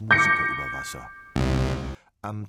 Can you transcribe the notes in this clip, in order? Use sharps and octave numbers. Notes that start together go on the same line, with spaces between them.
D6 G6 A#6 C#7
C2